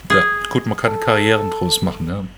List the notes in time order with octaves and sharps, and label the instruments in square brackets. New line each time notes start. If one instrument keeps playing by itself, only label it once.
[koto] G#4
[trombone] A4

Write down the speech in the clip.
Ja, gut, man kann Karrieren draus machen, ja.